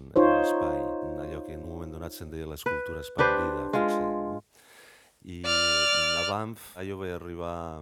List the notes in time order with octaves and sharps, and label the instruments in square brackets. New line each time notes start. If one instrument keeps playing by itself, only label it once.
[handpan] D#4 F4 C5 C#5
[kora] B4
D4 G4 B4 C5
G#3 F4
[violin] D5 F6